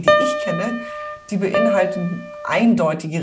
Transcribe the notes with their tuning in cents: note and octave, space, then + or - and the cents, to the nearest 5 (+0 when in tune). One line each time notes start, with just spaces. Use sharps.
D5 +35
D5 +15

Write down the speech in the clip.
die ich kenne, die beinhalten eindeutige